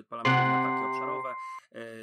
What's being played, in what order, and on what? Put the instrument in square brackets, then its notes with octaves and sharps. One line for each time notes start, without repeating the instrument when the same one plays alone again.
[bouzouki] C3 F#5 [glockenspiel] C6 C7